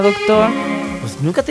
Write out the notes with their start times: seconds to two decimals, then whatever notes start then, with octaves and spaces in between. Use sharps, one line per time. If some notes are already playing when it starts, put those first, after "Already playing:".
Already playing: G#4
0.34 F3 G#3 C#4